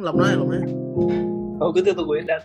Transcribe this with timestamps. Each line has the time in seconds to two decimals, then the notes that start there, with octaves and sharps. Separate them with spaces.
0.13 C3 D#3 G3 C4 F4
0.96 A#2 F3 G#3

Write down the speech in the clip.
lộc nói lộc nói. Ồ, cứ tiếp tục Nguyễn đang,